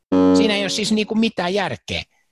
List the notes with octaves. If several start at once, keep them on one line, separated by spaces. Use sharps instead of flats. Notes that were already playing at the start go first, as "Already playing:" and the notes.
F#2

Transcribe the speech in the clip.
Siinä ei ole siis niin kuin mitään järkeä.